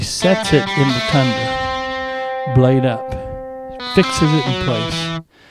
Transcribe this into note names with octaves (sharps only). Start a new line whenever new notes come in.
A3
G3
G3
A3
C4
B3
C4
B3
F#3
E3
E3